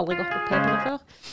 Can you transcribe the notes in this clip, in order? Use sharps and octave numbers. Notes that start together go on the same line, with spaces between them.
F4
G#4
C#3 G#3 C#4 C5
G#4